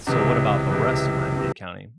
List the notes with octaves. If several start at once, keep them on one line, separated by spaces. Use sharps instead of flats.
C#2 C3 E3
C#2 C3 E3
C3 E3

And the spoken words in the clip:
So what about the rest of Miami-Dade County?